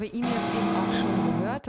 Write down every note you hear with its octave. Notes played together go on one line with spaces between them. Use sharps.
A#2 G3 E4 F5